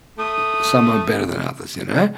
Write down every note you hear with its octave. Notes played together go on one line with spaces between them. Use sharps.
A3 D#6